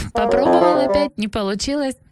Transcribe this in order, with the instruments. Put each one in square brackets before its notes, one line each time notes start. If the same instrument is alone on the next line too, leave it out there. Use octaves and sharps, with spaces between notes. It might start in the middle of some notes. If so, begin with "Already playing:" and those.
[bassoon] A#3
F#2
F2
F3
C3
G3